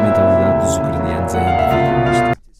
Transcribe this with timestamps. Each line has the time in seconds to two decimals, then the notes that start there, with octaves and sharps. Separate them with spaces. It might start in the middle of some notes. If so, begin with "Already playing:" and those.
Already playing: A#2 F#3 E4 E5
0.09 C4
0.27 C3
0.45 D2
0.62 C#3
0.81 D#2
0.99 F#3
1.16 A#2
1.34 G#3 F#5
1.47 F5
1.53 C2
1.59 E5
1.70 C#2 F4 F5
1.88 B2
2.06 C2 F4 F5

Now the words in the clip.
mentalidade dos ucranianos é individualista.